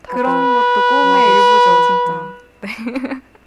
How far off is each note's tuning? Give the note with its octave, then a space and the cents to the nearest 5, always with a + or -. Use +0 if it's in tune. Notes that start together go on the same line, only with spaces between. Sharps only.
B4 -15